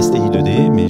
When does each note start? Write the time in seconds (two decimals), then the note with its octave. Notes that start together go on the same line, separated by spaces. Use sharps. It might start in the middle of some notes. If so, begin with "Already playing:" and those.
Already playing: D3 F3 A3
0.13 F3
0.34 D3
0.56 A3